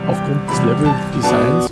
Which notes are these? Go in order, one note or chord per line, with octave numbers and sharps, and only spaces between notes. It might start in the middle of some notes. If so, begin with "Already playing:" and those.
Already playing: E2 C3 G3
G5
E2 C3 G3 B5
A5
B2 B3 D4 A5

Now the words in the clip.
aufgrund des Level-Designs